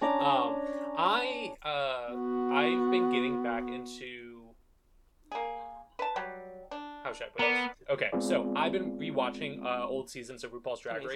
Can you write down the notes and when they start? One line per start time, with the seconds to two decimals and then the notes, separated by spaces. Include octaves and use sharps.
0.01 C#4 D4 A#5 D6
2.13 B3 F#4
5.32 A#3 G#4
5.99 B4 A5
6.16 F#3 G3
6.71 D4
7.39 B3 A#4 D5
8.12 G#3 B3 C4 F4 G#4 D5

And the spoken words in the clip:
Um, I uh, I've been getting back into. How should I put this? Okay, so I've been rewatching uh, old seasons of RuPaul's Drag Amazing.